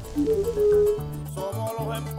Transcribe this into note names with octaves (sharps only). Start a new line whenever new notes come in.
D4
A4
G4
A#4
G#4